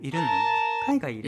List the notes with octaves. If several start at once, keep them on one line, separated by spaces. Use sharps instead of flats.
A#4 A5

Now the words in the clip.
いるの？海外いる？